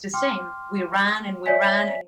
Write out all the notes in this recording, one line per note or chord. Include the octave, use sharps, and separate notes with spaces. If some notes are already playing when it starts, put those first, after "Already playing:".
G5 C6 D6 F6
C#5 D5 E5 G#5 B6